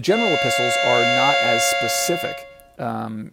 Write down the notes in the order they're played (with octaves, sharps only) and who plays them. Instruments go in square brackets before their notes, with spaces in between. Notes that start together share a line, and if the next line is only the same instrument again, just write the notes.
[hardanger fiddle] C#5 F5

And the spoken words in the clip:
general epistles are not as specific. Um,